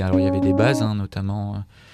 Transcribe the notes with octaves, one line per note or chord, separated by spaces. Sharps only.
C#4
C#4
D#4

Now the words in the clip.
Alors il y avait des bases, hein, notamment